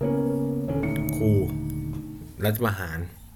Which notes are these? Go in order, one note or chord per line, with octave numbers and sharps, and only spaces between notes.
C#3 A#3 B3 C#4 A#4
D#1 D#2 D3 C#4 A4
A3 D#4 C#7